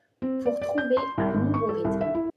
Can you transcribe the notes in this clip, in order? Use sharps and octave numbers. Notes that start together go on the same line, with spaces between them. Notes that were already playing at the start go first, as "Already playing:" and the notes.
C4
D5
D5
G6
C6
C2
G#1
C#6
A4
C2
E5
E4